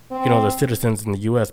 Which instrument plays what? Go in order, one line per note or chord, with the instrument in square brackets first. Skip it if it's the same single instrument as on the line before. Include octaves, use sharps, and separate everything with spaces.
[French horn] C4